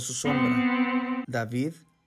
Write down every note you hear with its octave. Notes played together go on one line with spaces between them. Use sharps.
B3 C4